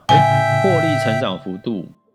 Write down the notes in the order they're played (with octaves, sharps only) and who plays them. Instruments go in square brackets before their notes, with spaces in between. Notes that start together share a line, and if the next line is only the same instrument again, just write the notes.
[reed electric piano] A2 C#3 [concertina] E5 G5 [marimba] G#5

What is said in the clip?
诶，获利成长幅度。